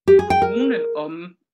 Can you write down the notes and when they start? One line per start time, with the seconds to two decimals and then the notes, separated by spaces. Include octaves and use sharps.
0.08 G4
0.19 G#4
0.30 G5
0.42 A#4